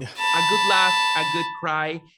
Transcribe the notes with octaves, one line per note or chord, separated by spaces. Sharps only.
A5 B5